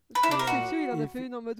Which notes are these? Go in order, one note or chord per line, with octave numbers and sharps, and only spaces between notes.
B4
E4
D4
A#4
F#4